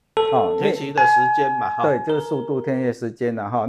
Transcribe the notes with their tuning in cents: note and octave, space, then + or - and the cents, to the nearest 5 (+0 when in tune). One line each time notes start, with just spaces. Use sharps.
A4 +5
G#5 +30
A#4 +5